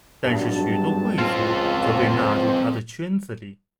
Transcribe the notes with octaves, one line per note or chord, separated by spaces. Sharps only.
G#1 G2 B2 F#3 A5
C#2 C4 F4 A4
C5